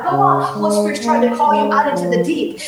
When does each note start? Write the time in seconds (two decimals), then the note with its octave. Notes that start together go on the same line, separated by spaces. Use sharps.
0.10 C#3
0.56 G#3
1.01 A#3
1.47 G#3
1.92 F3